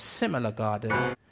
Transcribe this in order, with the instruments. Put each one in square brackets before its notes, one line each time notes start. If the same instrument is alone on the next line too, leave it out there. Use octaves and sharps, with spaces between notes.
[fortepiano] C2 G#2 [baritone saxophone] B2 [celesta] B5 F#6 C#7